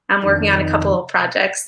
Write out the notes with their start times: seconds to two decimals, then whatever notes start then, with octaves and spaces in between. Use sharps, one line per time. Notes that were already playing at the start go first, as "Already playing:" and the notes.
0.23 F2 D#3 D4
0.57 D#4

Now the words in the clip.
I'm working on a couple of projects.